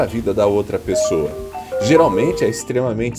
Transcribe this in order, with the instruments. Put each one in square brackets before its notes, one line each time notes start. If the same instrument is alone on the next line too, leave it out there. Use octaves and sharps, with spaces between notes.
[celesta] D#5
D6
G4
F#5
C5
B5
A#4
A#6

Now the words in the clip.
a vida da outra pessoa. Geralmente é extremamente